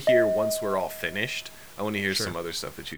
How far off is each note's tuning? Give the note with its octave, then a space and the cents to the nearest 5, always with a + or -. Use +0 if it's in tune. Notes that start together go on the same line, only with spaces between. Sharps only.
D#5 +35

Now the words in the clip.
hear once we're all finished. I want to hear some other stuff that you